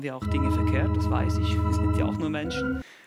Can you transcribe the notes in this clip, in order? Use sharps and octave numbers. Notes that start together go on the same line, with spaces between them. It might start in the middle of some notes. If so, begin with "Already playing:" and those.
E2 G#2 G#3 D#4 B5 E6
D2 C4 B4 F#5 F6